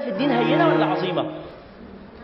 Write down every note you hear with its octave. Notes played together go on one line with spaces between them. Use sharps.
D#3 F4 A#4 C#5 G#5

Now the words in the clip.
في الدين هينة ولا عظيمة؟